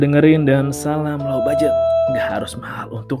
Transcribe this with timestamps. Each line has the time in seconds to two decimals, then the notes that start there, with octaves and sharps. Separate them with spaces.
0.23 D3
1.20 E5